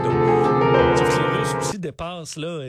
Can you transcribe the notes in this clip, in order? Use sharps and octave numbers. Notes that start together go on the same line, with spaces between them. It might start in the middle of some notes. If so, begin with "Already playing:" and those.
Already playing: C3 F3 G#4 A4
D2 A4
D2 G#4
C3 A4
F3 A#4
C5
D2 B4
A#4